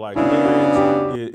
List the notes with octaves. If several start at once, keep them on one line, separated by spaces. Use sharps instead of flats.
C#3 F#3 B3 D4 E4
F#4
G4